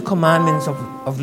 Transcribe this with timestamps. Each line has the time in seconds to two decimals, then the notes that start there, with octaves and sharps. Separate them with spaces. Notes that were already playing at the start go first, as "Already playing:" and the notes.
0.25 C5
0.35 C4
0.46 C5